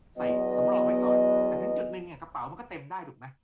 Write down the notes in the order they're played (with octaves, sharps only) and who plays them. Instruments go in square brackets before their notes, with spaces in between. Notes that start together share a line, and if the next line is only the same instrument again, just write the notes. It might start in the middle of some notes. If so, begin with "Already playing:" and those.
[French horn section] E2 F#3 B3 D#5